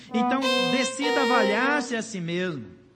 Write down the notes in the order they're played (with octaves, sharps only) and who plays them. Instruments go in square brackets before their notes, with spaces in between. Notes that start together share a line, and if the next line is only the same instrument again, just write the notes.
[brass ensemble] B3
[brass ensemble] B3 [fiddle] C5
[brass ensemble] B3 [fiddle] A#4
[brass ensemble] C4
B3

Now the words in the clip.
Então, decida avaliar-se a si mesmo,